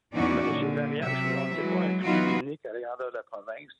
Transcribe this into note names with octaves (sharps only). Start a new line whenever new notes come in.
E2 E3 C#4 D#4 F#4 D5
A#2 D3
C3 F#3 E5
E3 F#3 G#3
E3 F#3 B3 D#4 F4 F#4